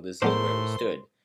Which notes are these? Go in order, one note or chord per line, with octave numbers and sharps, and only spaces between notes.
A2 G#3 B3 D4 A#4 C5 C6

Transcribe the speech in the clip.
This is where we stood.